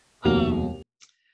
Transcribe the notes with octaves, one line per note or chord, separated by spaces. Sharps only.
F1 D#2 B2 F#4 F7